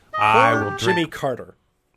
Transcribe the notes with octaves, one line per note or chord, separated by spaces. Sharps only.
D#5
C#6
G4
A5